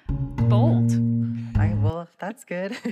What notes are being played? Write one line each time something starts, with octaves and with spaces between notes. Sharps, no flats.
C#3
A#2
G#2